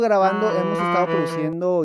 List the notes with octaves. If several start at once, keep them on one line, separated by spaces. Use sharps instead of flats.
F#3
E3
F3
E3